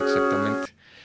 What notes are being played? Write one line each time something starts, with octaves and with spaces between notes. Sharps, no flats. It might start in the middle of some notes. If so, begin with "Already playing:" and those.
Already playing: C#4 F#4 G#4